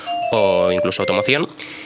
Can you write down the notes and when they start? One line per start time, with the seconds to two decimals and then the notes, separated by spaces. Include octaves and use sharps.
0.07 F5
0.22 E5
0.37 D5
1.01 C5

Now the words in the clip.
o incluso automoción.